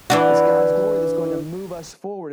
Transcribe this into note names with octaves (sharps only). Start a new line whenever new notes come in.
E3 D4 F#4